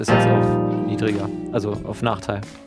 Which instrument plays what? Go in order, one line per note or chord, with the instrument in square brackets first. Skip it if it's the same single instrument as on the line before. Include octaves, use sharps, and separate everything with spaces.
[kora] A#2 F3 G3 D#4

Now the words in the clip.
ist jetzt auf niedriger, also auf Nachteil.